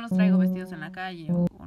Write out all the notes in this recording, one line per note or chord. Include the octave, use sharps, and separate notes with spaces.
F#3
F3